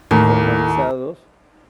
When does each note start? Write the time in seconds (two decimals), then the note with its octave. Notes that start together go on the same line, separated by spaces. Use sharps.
0.11 D#2 A2